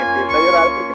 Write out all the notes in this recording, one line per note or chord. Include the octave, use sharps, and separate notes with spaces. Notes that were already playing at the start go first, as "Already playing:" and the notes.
Already playing: A#3 C#4 F4 G#5
C#6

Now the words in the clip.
empieza a llorar porque